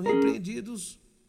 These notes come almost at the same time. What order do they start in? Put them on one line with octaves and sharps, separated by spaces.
A#4 G#4 C#4